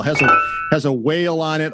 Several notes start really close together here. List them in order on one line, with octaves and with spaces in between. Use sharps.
C#7 E7 F#6 E6 D#7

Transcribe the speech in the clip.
has a has a whale on it.